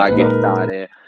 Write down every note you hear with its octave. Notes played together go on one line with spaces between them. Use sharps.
A#2 G#3 D#4 B4
A#4